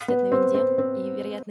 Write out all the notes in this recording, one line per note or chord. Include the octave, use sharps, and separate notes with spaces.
B3
C4
C4
C4